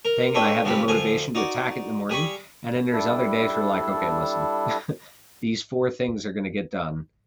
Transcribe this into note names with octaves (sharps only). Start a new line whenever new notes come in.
A#4
D4 A4 B4 C#5 G5
G2 C#3 F3 C4 G4 B5
D2 F3 C5 G#5
D#4 F#4 D5
G3 G#4 B5 C#6
G3 D4 E4 A4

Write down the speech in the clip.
thing. And I have the motivation to attack it in the morning. And then there's other days where, like, okay, listen, these four things are going to get done